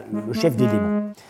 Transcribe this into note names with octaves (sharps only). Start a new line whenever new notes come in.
G#3
A3
G#3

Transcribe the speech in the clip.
le chef des démons.